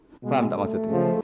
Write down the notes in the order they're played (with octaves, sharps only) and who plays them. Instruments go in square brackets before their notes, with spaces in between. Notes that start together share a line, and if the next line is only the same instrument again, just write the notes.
[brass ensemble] B2 G#3
A3
C#3 F3 G#3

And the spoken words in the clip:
Paham tak maksudnya?